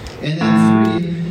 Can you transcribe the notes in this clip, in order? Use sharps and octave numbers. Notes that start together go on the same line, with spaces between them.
A2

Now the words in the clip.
And then three,